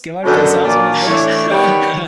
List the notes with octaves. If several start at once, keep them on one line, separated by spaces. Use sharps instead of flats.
F#2 D3 F#3 B3 D4 D#5
A#2 F#3 A#3 D4 D5
A2 E3 A3 D4 C#5
D#3 G3 B3 C#5